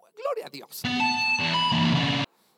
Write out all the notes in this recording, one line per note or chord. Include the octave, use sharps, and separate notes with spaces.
B3
A5
E2
B5
E3 A#3
C#3 D4